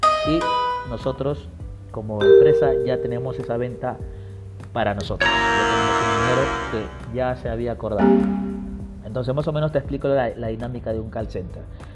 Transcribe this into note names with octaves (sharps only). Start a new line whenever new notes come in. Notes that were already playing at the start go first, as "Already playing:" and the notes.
D#5
B4
G4 A#4
F#2 E3 A#3 C#5 A#5
G3 A#3 C4 G4